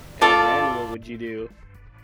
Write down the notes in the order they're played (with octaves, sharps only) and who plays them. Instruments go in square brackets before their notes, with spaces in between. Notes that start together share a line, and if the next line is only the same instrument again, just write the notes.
[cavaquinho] F4 A4 D5 A5